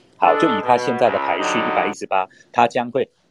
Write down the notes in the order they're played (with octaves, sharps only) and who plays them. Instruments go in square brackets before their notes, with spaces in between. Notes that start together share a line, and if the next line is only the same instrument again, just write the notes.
[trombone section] G#3 D4 A4
B2
C#2
D3 F#3 G3 D#4